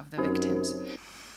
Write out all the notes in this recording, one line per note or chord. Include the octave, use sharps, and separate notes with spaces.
F#2 C4 D#4 G4 C5